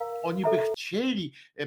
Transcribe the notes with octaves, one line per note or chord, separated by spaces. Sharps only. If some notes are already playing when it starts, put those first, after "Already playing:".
Already playing: A#4 F5 A#5
A4 E5 A#5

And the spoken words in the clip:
oni by chcieli